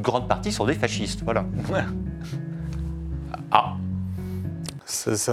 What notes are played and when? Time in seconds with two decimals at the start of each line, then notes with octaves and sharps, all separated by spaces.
0.20 G#1 F#3
0.47 G#2 A3
0.73 G#2 G#3
0.95 F#3
1.00 G#1 G#3
1.22 E3
1.27 G#1 F#3
1.53 G#2 D3
1.69 E3
1.79 C#2 F#3
2.06 C#3 E3
2.33 C#3 E3
2.59 C#2
2.86 C#2
3.12 C#3
3.39 C#3
3.66 F#2
3.92 F#1
4.18 F#1 F#3
4.45 C#3 E3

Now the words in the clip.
grande partie sont des fascistes. Voilà. ah. Ça,